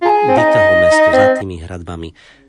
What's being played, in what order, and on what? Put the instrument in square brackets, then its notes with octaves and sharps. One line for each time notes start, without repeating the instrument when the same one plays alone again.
[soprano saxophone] F4
[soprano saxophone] G#4 [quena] A#5
[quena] G#5
[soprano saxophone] C4
[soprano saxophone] D#4 [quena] D#5
[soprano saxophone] D#4
C4